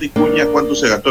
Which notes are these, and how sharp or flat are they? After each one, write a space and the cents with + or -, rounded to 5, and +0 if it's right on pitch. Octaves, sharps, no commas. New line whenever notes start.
A#3 +0 D4 +0